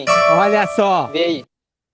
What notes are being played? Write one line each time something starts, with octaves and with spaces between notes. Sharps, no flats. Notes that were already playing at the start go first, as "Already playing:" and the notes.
D5 E5 C#6 D6